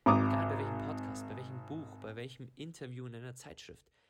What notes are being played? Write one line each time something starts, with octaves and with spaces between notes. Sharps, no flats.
G#1 A#5 D6 D#6